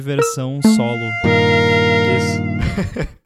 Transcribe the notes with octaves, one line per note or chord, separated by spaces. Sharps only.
A#4 E6
A3 F5
G2 A#2 D#3 A#4